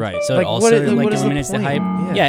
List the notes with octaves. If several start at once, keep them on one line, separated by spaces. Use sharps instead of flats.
D5
G3 A#3
F#4 E5
F#2 A2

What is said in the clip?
Right. So Like, it also is- like what is the eliminates the, point? hype. Yeah.